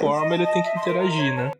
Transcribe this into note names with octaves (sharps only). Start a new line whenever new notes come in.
D#5
A5
D#5
E5
C6
A#4
A#5
C#5
A5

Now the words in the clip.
forma ele tem que interagir, né?